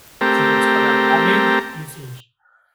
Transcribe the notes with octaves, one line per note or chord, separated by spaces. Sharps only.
A3 C4 G4 A#4